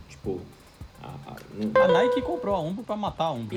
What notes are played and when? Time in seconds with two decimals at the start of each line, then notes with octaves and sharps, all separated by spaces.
1.76 C5
1.82 C#5
1.89 B4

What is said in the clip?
Tipo, a- a- não- A Nike comprou a Umbro pra matar a Umbro.